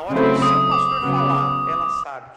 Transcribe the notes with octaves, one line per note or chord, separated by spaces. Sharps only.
C#3 F#3 A3 C4 E4
D#6
D6
C#3 F#3 B3